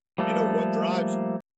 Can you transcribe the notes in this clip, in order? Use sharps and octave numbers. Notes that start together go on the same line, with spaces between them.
F3 G3 A3 A#3 A4